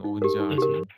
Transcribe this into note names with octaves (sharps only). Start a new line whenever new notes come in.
D#4
G4 A#4
D#4
G4 A#4